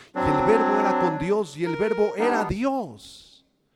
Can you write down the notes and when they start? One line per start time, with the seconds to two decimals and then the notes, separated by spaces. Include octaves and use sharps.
0.15 F#3 C4 D4
1.66 A#4
2.19 G3 B3 D4 D#4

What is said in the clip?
y el verbo era con Dios, y el verbo era Dios.